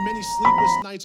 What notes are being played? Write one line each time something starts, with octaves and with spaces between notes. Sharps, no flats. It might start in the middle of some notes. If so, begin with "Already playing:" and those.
Already playing: A#5
B5
A#5